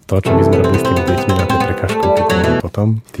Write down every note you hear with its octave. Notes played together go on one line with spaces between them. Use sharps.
C2 C3 E3 A3
B3
C4
B3
C4
B3
C4
B3
C4
B3
C4
B3
A3
G3
A3
F#3
B2 E3 A3 E4